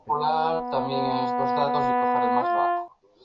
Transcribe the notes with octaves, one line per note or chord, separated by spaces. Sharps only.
B3
B3
B3
F4